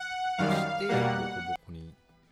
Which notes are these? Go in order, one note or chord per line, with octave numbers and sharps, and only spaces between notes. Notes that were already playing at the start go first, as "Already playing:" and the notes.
Already playing: F#5
F#2 D#3 G3 F5
B2 G3 A#3 F#5